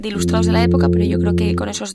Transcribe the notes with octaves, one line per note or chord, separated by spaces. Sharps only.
F2
F2